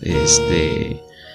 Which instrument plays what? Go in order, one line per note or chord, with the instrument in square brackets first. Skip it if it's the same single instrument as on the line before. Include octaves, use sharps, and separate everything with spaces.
[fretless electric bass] D2 A#2 [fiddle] A#4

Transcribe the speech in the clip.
Este,